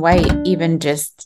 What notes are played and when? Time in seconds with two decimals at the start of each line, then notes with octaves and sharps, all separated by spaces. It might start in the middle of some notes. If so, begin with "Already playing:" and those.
0.12 D4
0.18 A3
0.23 C#4
0.29 D4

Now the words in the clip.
white even just